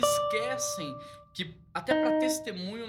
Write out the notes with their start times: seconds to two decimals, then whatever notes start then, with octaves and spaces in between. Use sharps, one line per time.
0.03 D5
1.91 D#4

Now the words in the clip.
esquecem que até para testemunho